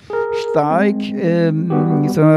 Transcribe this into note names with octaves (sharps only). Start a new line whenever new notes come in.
G#4 A#4
G#3 C4
G3 B3 F#4 G4